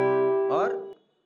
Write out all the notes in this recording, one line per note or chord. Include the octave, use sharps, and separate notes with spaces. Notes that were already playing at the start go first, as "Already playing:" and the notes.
Already playing: C3 G3 E4 G4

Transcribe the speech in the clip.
और